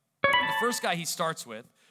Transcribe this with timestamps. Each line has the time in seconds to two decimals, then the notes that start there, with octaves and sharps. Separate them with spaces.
0.24 C#5
0.34 B5
0.43 A5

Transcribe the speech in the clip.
And the first guy he starts with